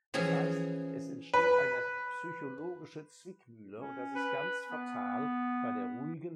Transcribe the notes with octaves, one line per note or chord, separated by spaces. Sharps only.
E3 F3 C#4 G#4
B4
C#4
B4
B3